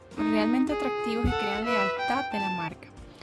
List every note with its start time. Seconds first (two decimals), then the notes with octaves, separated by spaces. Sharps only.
0.18 D#4
0.70 G#4
1.27 A4 F#5
1.65 B4 E5
1.99 G5
2.33 A5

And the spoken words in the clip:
realmente atractivos y crean lealtad de la marca.